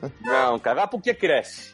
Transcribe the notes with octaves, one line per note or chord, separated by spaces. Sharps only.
B4 D#5 A5 C6 C#6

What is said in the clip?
Não, cara, ah, por que cresce?